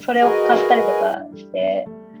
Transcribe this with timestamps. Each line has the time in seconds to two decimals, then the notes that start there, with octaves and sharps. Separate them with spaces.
0.22 F#4 G#4 A#4 B4 D#5 G#5